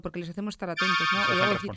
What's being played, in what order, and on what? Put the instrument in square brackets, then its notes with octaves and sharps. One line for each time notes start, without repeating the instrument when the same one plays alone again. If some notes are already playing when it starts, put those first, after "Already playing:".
[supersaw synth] C#6 D#6 F6 G6 A6 D7